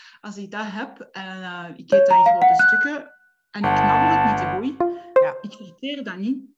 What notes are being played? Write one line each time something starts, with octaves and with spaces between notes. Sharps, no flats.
C#5
A#5
F5
F#5
F#6
G1 F#5 A5
F4
C5